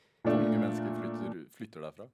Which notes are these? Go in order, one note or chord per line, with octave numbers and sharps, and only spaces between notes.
A#2 A3 D4 F4